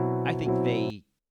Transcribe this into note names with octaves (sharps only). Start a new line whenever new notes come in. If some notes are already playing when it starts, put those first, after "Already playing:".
Already playing: B2 F#3 C4 E4
B2 F#3 C4 E4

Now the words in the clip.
I think they,